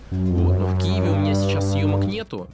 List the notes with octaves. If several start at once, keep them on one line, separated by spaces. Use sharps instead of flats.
F#2
F2
F#2
G2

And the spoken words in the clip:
Вот, но в Киеве у меня сейчас съемок нету.